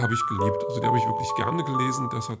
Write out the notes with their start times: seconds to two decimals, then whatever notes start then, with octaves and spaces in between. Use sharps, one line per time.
0.03 F#6
0.12 E6
0.21 D6
0.30 C#6
0.39 G#4 B4 D5 B5
0.84 A5
1.29 C#6
1.75 D6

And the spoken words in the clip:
habe ich geliebt, also die habe ich wirklich gerne gelesen, deshalb